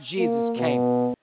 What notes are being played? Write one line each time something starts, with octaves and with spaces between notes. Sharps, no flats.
A#3
B2